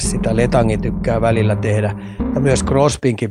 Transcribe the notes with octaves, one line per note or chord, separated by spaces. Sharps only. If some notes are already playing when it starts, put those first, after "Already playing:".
E1 A1 F#3 G#3
G#2 G3
C2 A#3 C4
A#1 D#2 D#3 G3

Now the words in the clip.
sitä, Letangi tykkää välillä tehdä, ja myös Crosbinkin